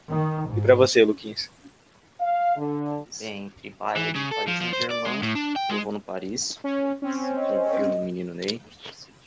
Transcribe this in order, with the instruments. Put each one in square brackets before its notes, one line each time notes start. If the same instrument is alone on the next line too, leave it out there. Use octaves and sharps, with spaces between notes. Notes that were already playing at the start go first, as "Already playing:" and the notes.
[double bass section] D#3
G#2
[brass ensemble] F5
D3
[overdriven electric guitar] E3
C#3
A4
F3
F3
C5
D5
G#3
A2
D4
G5
G#3
[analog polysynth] C#4
C4 C#4
[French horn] D#5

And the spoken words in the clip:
E para você, Luquinhas? Bem, entre Bayern e Paris Saint-Germain, eu vou no Paris. Confio no menino Ney.